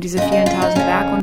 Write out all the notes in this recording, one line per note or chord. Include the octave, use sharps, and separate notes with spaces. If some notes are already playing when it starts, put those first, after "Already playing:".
F2 C#3 D#5
D#5
F4
D#4
F2 C#3 C#4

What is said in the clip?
diese vielen tausend Werke und